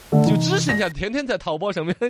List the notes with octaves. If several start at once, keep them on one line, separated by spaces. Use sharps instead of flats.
D3 A3
C3 E3 D#4
A#6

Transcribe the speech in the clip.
就只剩下天天在淘宝上面